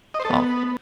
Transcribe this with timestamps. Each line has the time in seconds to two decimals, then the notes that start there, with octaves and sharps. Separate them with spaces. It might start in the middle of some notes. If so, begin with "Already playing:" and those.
0.14 D#5
0.20 C5
0.25 A4
0.30 B3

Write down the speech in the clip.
啊。